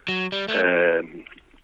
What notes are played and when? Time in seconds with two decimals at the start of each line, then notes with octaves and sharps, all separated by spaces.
0.08 F#3
0.32 G3
0.48 A3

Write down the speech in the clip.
Um,